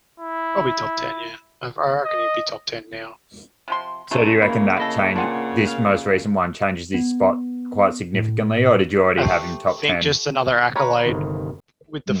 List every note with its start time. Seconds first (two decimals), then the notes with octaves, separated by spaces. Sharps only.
0.20 E4
2.05 D#5
3.68 C3 F3 C6
4.11 C#3 A3 D#4 F4
4.42 A#3 E4
4.77 A#3 E4 A4 D#5 F5
5.16 B3 C4 D4 F4 F#5 G#5
5.67 F5
6.94 B3
8.14 A2
9.18 A3 G4 C5
10.76 A#4 B4 C#5
11.06 G1 C3 D#3